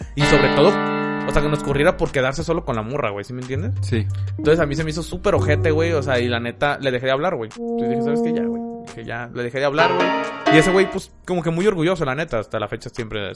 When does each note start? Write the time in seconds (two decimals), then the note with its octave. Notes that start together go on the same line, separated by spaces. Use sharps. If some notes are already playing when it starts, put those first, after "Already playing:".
0.20 D3 G3 G#3 D4
3.55 G2
4.39 D#4
5.36 G2 F#4
7.58 A#3
9.78 C3 G#4 A4 A5 A#5
9.99 A3 C#4 A#4 D5 D#5
10.46 D4 D#4 F#4 G#4 E5 F5